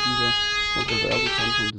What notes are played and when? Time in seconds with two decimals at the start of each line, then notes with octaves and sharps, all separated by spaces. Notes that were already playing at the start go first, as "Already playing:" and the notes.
Already playing: G#4
0.89 A4
1.12 A4
1.27 G4
1.39 G#4